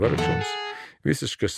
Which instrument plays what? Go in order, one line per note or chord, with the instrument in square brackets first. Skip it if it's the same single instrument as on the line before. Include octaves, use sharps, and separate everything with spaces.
[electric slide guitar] F2 D#3
[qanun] A4 F#5
[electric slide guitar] G#4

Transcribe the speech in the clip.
vargšams, visiškas